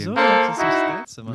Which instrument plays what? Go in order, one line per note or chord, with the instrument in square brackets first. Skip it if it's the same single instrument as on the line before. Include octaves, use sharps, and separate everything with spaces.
[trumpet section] A#3 A4 C5
D#4 E4 F#4